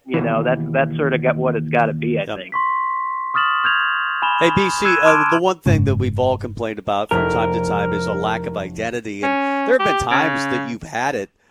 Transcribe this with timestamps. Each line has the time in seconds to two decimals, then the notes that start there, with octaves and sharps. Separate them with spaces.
0.14 D#2 B2 E3
2.52 C6 C#6 B6
3.34 C#6 D#6 F6 A6 E7 F#7
3.64 F6 G6 G#6 F7
4.22 G#5 B5 E7 F7 G7
4.85 E6 F#6 G#6 D#7 E7
5.05 A5 C6 D6 F6 G#6 D7
5.66 F#1 G#2 C#3
7.11 F1 E4 A#4
9.23 C#4
9.79 G4
10.11 C#3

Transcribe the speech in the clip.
You know that's that's sort of got what it's got to be. I yep. think. Hey, BC, uh, the one thing that we've all complained about from time to time is a lack of identity. And there have been times that you've had it.